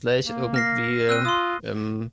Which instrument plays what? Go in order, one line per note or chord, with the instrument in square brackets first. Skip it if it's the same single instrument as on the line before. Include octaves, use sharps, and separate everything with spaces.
[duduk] A#3
[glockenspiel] F6 A#6 C7
[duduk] C4 [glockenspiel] E6 F#6 D#7
[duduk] F4 [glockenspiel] C6 D#6